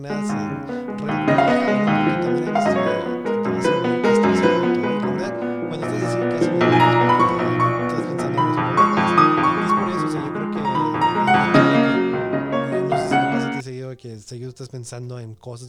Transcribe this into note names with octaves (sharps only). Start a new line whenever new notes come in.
G#3
D#2
C#3
B3
G#3
D#2
C#3 D#5
F5
B3 D#5
G#3
D#2
F3
B3
G#3
F5
F#2 D#5
C#5
F3 B4
B3
G#3 A#4
F#2
F3 B4
B3
G#3 A#4
F#2
F3 B4
B3
G#3 B4
F#2
A#2
B3
F3
B1
A#2
B3
F3
B1
G#5
A#2 A#5
B3
B5
F3 C#6
B1
A#2 C#6
B3
F3
B1
D#3 B5
F2
G#3 C#6
F2
D#3 D#6
F2
C#6
G#3
C#6
F2
D#3
F2
G#3
F2
A#5
D#3 B5
F2
A#5
G#3
F#5
F2
C#3 D#5
A#3
F#3
C#2
C#3 D#5
A#3 C#5
F#3 D#5
C#2 F5
C#3 F#5
A#3